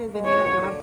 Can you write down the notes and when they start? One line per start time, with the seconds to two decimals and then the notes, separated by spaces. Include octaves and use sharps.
0.14 G#3
0.26 C#5
0.37 F#3
0.61 D3